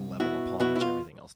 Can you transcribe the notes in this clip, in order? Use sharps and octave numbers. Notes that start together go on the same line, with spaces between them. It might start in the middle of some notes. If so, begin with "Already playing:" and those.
Already playing: C2
B2 E4 F#4
B2 E4 F#4
E4
F4